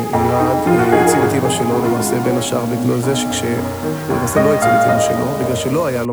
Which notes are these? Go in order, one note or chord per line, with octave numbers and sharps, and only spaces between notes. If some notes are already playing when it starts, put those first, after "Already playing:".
Already playing: G#4
F2
D#4
F3 F4
F#4
D#4 G#4
A#4
G#1
G#1 G#4
C#2 F#4
F4
G#3 F#4
F#4
B1 C#5
A#2
B2
B1
F#2
F#2
D#3
D#2
G#3 D#5
A#2 F5
F1 D#5
F1
F#2
A#3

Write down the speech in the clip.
ירד, אה, הציל את אימא שלו למעשה בין השאר בגלל זה שכש... הוא למעשה לא הציל את אמא שלו, בגלל שלא היה לו